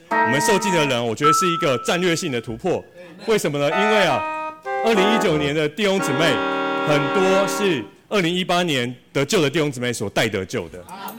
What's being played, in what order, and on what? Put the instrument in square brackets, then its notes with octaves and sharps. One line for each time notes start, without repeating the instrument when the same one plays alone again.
[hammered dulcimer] A3 D#4 A#5
[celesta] E6
[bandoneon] D#5 E5 F#5 A5
D#4 D#5
G4 C5
B3 D4 E4 F#4 G#4
D#2 F3
[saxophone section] D#3 G3 C#4